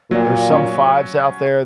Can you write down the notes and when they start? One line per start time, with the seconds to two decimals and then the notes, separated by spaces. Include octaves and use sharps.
0.11 A#2 F#3
0.51 C#4